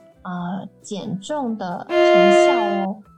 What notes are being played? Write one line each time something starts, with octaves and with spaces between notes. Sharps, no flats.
F4 D#5